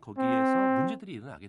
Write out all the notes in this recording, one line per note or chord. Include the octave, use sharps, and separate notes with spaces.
C4